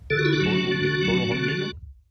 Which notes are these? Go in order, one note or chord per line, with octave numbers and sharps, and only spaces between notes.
D3 A4
F#4
E4
D4 F#4
F#3 A3
D3
F#3 A3
D3